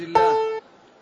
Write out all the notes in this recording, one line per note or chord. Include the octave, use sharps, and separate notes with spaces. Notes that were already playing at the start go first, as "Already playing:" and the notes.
A4